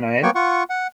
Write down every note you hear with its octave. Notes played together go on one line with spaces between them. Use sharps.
A#3 B3 C#5 G5 C#6
F4 F#5 C#6
F#5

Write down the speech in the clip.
Noel,